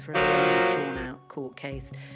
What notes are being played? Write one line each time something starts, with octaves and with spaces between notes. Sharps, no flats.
A#2 F3 F#3